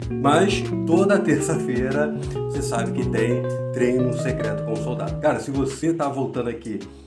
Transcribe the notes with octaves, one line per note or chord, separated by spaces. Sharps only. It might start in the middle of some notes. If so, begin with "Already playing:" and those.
Already playing: A#2
A#3 F#4
A#2 G4
G4
A#2 F#4
F4
F#3 E4
A3 F#4
A3 F4
D#4
C#3
G4
A3 F#4
A3
A3
C#3
B2 G#4
B2
F#3
B2
B2 B4
C5
B2
C5
B2
B2
D#3 D5
D#3 D#5
D#3 D5
D#3
D#3
D#3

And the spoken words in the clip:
mas toda terça-feira você sabe que tem treino secreto com o soldado. Cara, se você está voltando aqui